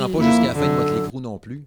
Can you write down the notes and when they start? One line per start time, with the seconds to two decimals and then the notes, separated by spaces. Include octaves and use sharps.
0.17 F2 A#3 E4
0.55 F#2 D3 A4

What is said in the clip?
rend pas jusqu'à la fin de Motley Crue non plus.